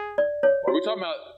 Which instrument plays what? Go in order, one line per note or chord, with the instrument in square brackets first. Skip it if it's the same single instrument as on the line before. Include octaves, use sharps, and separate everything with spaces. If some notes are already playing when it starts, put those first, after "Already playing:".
Already playing: [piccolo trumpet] G#4
[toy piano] D5
C#5
F#4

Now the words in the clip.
Are we talking about